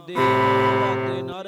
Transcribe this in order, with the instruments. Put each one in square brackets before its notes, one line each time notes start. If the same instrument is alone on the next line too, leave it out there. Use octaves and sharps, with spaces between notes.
[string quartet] A2 C3 [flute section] B5